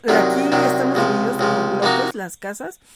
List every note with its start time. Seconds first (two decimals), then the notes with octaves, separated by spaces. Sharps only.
0.08 C2 C3 D#3 F#3
0.52 C2 C3 D#3 F#3
0.95 C#2 C3 F3
1.39 C#2 C3 F3
1.82 C3 F3 A#3 D#4 F#4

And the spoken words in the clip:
aquí estamos divididos por bloques, las casas,